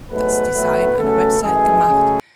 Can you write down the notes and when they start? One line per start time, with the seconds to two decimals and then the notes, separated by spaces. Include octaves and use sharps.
0.11 G#2 F#3 A3 B3 B4
0.55 A2 F#3 A3
0.98 C#3 F#3 A3 B3 A4
1.42 F#2 E3 G#3 A3 G#4
1.86 C#3 F#3 A3